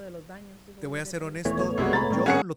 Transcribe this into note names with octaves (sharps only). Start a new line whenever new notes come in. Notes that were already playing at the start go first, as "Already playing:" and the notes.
D#1 A#2 E3 A3 B3 C#5
A1
B1 F#2 C3 G3 G#3 F#4
C2 G#3 A#5 B5 A6
A2 G3 C4
G#1 C#4 G#4 F#5 C#6 C#7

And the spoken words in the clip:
de los daños? Te voy a ser honesto, yo lo